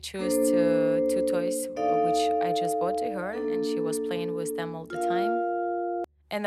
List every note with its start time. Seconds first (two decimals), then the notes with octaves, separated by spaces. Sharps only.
0.19 A#3 D4 A4 C5
1.76 D#4 A4 D5 F5
3.33 A#3 D4 A4
4.90 F4 A#4 F5